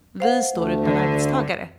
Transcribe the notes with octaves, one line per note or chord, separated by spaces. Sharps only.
C5 F5 F#5
D2 A3
D3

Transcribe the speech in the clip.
Vi står utan arbetstagare